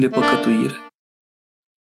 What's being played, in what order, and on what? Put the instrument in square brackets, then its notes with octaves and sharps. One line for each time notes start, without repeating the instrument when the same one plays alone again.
[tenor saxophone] A3
[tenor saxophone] A#3 [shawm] D4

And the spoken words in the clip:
de păcătuire